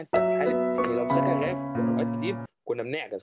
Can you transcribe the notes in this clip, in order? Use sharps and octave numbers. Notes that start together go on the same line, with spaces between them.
F#3 E5
B3
B3 C#6
C#3 B5
C#4
A#2